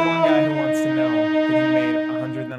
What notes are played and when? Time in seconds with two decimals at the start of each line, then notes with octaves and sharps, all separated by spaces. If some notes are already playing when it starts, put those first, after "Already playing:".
Already playing: E4
0.24 D#4
0.54 D#4